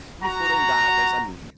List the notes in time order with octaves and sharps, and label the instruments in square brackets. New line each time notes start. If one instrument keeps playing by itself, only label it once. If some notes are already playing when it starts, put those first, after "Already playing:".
[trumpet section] F#4 A#5